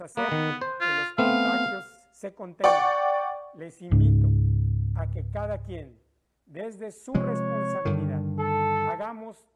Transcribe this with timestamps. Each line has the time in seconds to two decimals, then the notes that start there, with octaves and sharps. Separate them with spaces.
0.17 A#3 B3
0.32 D#3
0.61 C5
0.81 F4
1.18 A3 B3 C4 F5
2.64 D5 F#5 G5 C#6
3.91 C#2 G#2
7.15 C3 F3 G#3 C#5
7.85 G2 D3 D#3
8.39 A4